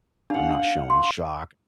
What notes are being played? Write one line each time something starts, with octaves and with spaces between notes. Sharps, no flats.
D4 F5 F#5
C6